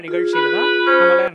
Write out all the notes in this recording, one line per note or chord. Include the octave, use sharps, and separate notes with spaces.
F4 G#4
B4
C#4 C5